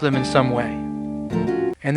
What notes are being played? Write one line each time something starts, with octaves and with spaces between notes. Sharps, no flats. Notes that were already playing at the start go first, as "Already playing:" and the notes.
D2 G3 D4 D5 G#5
D2 A2 F3 E4 A4 A#4
C#4 F4 F#4